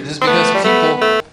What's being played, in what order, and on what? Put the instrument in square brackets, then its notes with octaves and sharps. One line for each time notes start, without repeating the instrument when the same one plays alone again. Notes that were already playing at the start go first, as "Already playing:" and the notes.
[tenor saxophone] C4
[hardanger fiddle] A3 [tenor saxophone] B3
[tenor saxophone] G3
[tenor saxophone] A3 [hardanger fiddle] B3
[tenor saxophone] A3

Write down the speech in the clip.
It is because people